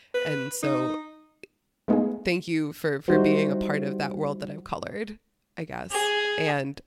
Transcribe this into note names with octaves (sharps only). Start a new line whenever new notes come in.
B4
D#4
G#3 A3 B3 D#4 F4 G#4
G3 D#4 E4 F#4 C5
G#4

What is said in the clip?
And so thank you for for being a part of that world that I've colored, I guess. And